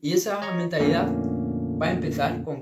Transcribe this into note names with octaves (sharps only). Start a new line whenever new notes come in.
C#5 D#5 A#5 C#6
F2 A#2 D3 A3 A#3 C#4